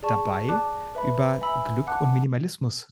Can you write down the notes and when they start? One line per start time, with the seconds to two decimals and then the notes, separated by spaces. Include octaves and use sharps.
0.03 G#4 D5 A5 C#6
0.48 D5 A5 D6 F#6
0.95 B4 E5 B5
1.41 E5 G#5 B5 E6
1.87 F#5 A5 D6 F#6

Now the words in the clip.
dabei, über Glück und Minimalismus